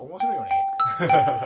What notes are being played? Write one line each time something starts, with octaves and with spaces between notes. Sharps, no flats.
G5
G5
E6
G5